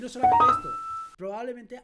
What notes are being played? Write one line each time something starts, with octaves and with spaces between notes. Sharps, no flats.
F#5
A#5
D#6
E6